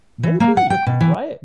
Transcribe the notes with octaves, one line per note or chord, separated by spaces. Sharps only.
E3
A#3
F#5
G5
B2
E3